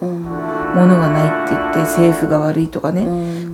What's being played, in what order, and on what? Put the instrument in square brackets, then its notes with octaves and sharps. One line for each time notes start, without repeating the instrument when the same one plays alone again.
[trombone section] A#2 D3 A3 E4 F#4 A4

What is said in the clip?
うん物がないって言って政府が悪いとかね、うん。